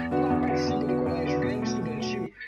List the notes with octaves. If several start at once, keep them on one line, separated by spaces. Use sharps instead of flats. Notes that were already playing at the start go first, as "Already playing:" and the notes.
Already playing: E2
D3 B3 F#4
E2
D3 B3 F#4
E2
D3 B3 F#4
E2
D3 B3 F#4
B2
A3 F#4
B2
A3 F#4